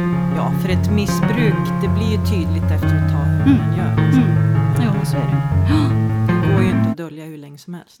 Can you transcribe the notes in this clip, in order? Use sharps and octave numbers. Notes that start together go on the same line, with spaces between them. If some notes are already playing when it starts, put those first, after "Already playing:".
Already playing: F3
C#3
C#3
C#3
F#2
C#3
C#3 F3
D#3 F#3
C#3
D#3
C#3 F3
C#3
F#2
F#2
F#2
F#2
F#2
F#2 D#3
F#2
F#2
A2
A2
A2
A2 D#3
A2
A2
C#3
C#3
C#3
C#3
C#3
F#2
A2
A2
A2
A2 F3
A2 D#3
F#3 A#3
A2 A3 C4